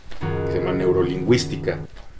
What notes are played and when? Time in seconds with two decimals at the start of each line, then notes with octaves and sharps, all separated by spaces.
0.21 C#2 F#2 D#3 F#3 F4 F#4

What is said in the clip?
que se llama neurolingüística.